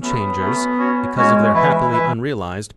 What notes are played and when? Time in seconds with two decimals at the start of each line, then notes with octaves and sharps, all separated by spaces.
0.01 F#3 A3 B3 C#4
0.40 F#3 A3 C#4
0.77 C#4 F#4 C#5
1.16 G#3 C#4 F#4 C#5
1.54 E3 E4 B4 E5
1.92 E3 E4 B4 E5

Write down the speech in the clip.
changers because of their happily unrealized